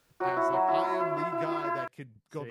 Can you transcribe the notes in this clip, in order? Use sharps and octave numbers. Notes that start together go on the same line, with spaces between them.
F#3 F#4
E4
F#3
E4
E4
E4
E4
E4
E4
E4